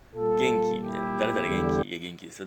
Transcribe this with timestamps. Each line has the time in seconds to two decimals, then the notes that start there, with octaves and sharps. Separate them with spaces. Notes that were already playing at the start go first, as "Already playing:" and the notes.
0.15 A#2 G3 F4 A4
0.80 E4 G4
1.46 E2 D3 G3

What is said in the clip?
元気みたいな。誰々元気いや元気ですよ。